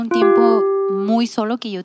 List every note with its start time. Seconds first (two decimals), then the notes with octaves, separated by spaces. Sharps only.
0.11 F4
0.22 G4